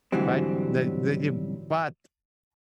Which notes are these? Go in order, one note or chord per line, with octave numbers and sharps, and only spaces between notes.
G#2 D3 E3 F#3 G3 C4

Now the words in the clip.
right the, the but